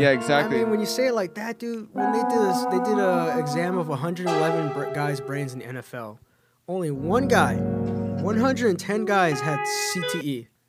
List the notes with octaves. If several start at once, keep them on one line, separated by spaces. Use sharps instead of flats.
A3 A#3 F4 F6
B3 C4 F#5 G#5
G4 G#4 E5
C2 G#2 C#3 F#3 A#3
F#4
G#4
B6
B4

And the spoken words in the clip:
yeah, exactly. I mean, when you say it like that, dude, when they did this, they did a exam of 111 br- guys' brains in the NFL. Only one guy, 110 guys had CTE.